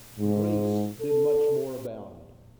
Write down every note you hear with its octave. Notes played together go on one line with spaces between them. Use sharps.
G#2
A4